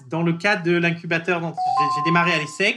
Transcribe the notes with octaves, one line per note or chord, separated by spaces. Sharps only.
F#5
G5
C6